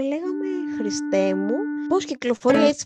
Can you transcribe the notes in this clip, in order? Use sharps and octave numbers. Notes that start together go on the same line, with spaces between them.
D4
A3 C#4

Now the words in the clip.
λέγαμε Χριστέ μου πώς κυκλοφορεί έτσι